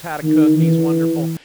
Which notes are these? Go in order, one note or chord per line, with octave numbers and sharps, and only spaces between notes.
D#3
E3